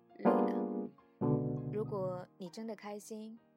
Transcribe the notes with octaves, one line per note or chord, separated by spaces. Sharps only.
G3 A#3 B3 D4 F4 G#4
C#2 B2 D3